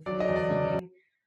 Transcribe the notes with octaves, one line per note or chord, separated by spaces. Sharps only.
F#3 D5
D#5
E2
D5
C#3